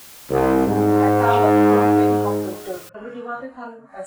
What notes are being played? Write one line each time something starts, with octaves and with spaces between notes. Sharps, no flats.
C2
G#2